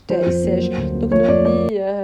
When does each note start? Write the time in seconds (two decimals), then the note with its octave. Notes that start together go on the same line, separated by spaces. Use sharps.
0.09 F3 C5
0.26 F2
0.43 A#3
0.60 F#3
0.78 D2
0.94 A#3
1.12 F3 C#5
1.28 F2 D5
1.45 A3 D5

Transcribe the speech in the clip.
تاعي ساج دونك نولي.